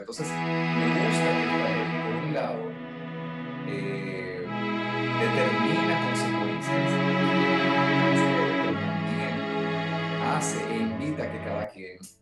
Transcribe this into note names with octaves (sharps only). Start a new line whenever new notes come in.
E3 B3 E4 G#4
C#3 E3 B3
B2 G#3 E4 G#4
C#3 F#3 E4 G#4
G#2 E3 C#4 G#4
F#2 E3 G#3 C#4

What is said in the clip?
Entonces, me gusta que esta ley, por un lado, eh, determina consecuencias a quien transgrede, pero también hace e invita a que cada quien